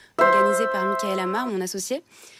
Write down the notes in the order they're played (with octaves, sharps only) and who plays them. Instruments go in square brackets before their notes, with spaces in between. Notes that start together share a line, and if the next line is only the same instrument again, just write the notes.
[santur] C5 E5